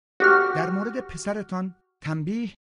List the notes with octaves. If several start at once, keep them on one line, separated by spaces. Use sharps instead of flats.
F#4 G4 F6